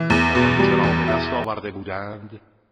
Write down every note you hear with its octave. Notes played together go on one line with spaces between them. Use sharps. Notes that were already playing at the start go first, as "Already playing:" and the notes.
Already playing: E3
E2
B2
G3
E2
E4